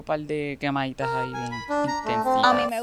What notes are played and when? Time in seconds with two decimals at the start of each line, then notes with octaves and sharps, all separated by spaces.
1.02 A#4
1.34 G#5
1.51 B5
1.69 D4
1.88 A#5
2.05 A3
2.25 C4
2.43 D5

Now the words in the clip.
un par de quemaditas ahí bien intensitas. A mí me